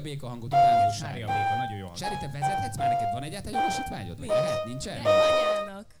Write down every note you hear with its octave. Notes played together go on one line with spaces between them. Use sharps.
F5
G5
G#5
G5
F5
G5
D#5
D#5